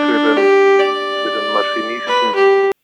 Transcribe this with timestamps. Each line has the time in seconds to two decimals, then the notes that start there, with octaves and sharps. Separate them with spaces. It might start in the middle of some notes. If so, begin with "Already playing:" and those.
Already playing: D4
0.37 G4
0.79 D5
2.07 B4
2.35 G4